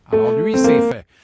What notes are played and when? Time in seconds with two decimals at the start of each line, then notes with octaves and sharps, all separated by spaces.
0.13 A3
0.54 C4
0.64 A#3